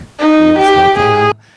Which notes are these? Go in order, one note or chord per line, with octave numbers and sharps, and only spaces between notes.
D#4
G4
G#4